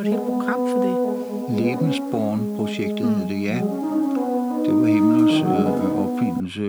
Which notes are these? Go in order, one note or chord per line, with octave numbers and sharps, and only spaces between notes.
G#3
B3
B3
G#3
B3
G#3
B3
G#3
B3
C#4
C#4
G#3
G#3
F#3
G#3
C#4
D#4
C#4
C#4
B3
D#4
D#4
D#4
D#3
F#3
G#3
B3
D#4
B3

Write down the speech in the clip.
et helt program for det. Lebensborn-projektet mm. hed det, ja. Det var Himmlers øh, opfindelse,